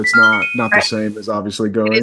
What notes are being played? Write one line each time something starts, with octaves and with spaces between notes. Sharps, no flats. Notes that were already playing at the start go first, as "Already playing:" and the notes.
B6
F6
G7
C#7
D#7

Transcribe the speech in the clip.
It's not not the same as obviously going.